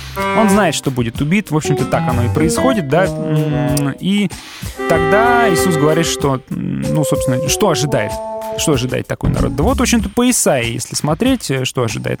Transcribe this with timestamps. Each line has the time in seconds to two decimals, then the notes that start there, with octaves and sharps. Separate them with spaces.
0.17 G3
1.65 F#4
1.79 C4
1.93 E3
2.12 G2
2.36 A#3
2.58 E4
2.93 D#3
3.49 B2
4.77 C4 G4
6.84 C5
7.47 F#4
7.87 A3
9.24 D3
9.40 C#4
9.61 C#2